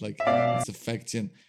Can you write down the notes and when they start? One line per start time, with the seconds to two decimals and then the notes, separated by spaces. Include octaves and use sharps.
0.20 E5
0.27 B2 D5 F5